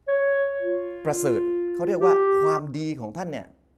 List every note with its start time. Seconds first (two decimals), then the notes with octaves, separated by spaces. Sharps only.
0.08 C#5
0.62 F4
2.01 G4